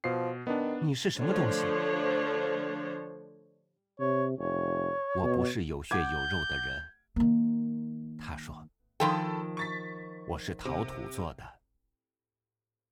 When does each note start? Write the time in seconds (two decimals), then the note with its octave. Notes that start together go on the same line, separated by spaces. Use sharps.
0.04 B2 F3 C7
0.47 D#3 B3 D4
1.19 D3 F3 A3 D4 C5 C#5
4.00 C3 C#5
4.38 F1 C#5
5.23 B2
5.91 F#5 D6 G6 G#6
7.16 D#3 A#3
9.00 D#3 F3 A4 G5 B5
9.57 C#6 A6 B6
10.65 C3